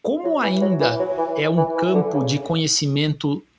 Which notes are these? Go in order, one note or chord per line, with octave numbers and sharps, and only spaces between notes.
F#3
E3
F#3
E3
F#3
E3
E3
E3
D3
C#3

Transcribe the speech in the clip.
Como ainda é um campo de conhecimento